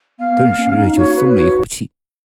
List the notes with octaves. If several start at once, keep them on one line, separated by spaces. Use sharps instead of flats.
B3 F5
A#3
C#4
D#4
F#4 C#5
B4
C#5